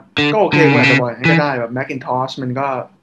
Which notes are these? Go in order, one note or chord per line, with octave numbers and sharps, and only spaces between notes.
D3
D3
C#3
B2
C#3
E3